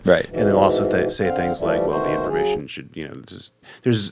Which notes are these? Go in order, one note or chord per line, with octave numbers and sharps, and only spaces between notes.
G#2 B2 E3
D3 C4 F5
E3 F3 G3 A3
B2 D#3 A3 F#4 C5
C#3 F#3 G#4